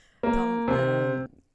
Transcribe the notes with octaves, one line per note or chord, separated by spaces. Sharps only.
A#3
C3